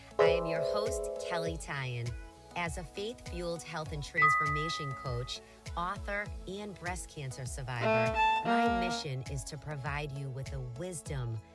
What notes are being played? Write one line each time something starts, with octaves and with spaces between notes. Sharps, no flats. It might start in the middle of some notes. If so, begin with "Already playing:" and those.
G#4 B4 C5 D5 E5
D#6 B6
A3
A5
A#3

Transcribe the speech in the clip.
I am your host, Kelley Tyan. As a faith fueled health and transformation coach, author, and breast cancer survivor, my mission is to provide you with the wisdom,